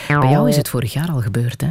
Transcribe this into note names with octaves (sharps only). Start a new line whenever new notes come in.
D3
C3
D3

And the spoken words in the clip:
Bij jou is het vorig jaar al gebeurd, hè?